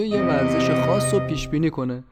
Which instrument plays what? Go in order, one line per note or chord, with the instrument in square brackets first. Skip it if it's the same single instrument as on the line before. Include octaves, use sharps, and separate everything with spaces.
[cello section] E2 C3 [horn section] D#5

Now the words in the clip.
یه ورزش خاص رو پیش بینی کنه.